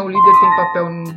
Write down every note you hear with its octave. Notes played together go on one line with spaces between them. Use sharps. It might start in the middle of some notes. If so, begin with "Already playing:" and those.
C6
B5
D#6
A5
A#6